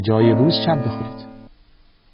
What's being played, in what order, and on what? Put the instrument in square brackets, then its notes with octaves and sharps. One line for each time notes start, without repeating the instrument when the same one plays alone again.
[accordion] A2 [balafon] C4 D5 D#5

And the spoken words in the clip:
جای روز شب بخورید.